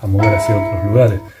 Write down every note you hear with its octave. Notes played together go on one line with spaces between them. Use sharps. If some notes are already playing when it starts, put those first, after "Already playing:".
E4 E5 A#5 C#7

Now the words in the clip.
a, mover hacia otros lugares.